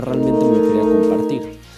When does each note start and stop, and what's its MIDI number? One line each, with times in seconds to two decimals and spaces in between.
0.10 1.60 57
0.10 1.60 63
0.10 1.60 70